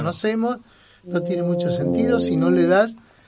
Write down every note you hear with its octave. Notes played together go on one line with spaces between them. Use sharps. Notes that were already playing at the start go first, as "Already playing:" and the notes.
F3
F2
C4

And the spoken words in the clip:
conocemos, no tiene mucho sentido si no le das